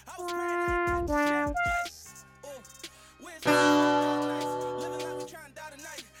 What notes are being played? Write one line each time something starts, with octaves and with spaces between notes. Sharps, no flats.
F4
D4
F5
B2 D4